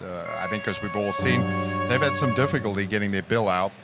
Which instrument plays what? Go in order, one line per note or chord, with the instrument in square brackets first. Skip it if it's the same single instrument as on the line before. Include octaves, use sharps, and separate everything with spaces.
[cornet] C#5 [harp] C7
[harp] G2 F#3